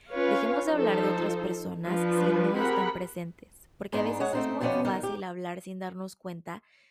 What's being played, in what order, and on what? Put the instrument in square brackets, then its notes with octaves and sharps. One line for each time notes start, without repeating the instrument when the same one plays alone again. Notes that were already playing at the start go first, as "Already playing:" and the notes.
[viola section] C#4 F4 B4 C#5 F5
F3 D#4 F4 A4 C5
F3 D4 B4
C4 G4 G#4 A#4 F#5 B5
[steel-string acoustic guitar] G#2 B3 D4 D#4
G#3 C#5 F#5
A3 C4 D#4
F2 B2 F3 B3 C#4 D5
D3 D#4 A#4
G4